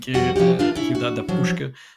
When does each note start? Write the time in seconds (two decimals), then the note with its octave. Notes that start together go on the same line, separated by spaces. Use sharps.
0.14 F2 G3 F#4 F#5
0.36 F3 C#4 F#4 G4
0.59 D4 E4 F4 A#4
0.75 C#4 E4
0.95 F#4
1.29 F3 F#3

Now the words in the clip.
keer, uh, geef dat, dat pushje.